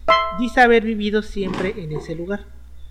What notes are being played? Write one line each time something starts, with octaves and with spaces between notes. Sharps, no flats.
E5 C6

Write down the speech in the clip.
dice haber vivido siempre en ese lugar.